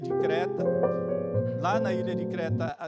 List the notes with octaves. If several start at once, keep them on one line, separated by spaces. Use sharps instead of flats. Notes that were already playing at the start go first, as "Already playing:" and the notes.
Already playing: C3 F4
G4
G#3 G#4
F3 C#5
C5
C#5
D5
B3
C#5
A#2 C5
A3 C5
F#3
A#2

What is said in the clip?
de Creta. Lá na ilha de Creta,